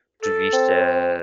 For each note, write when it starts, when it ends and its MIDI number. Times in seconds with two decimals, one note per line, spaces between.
0.23 0.83 69
0.53 1.16 60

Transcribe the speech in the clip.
Oczywiście